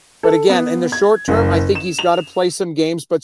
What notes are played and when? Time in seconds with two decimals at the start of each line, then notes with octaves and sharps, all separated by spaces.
0.23 A4
0.49 B3
0.92 G#6
1.28 F#1
1.75 E7
1.99 F7